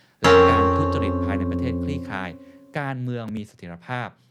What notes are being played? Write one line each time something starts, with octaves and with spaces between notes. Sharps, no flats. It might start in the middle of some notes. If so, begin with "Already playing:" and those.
F2 C4 C#4 A#4